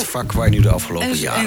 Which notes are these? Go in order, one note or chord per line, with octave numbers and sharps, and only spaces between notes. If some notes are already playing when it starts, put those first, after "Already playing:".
G#2
E3
G#2
A2
A#3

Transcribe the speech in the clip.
het vak waar je nu de afgelopen en, jaren